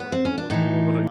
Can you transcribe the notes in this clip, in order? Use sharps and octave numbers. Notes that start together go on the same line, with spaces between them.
B3
C4
C#4
D4
A2 E3 D#4